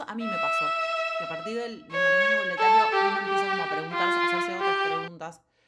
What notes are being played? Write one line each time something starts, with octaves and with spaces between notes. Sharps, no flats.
E5
C#5
A4
G4
G4
F4
G4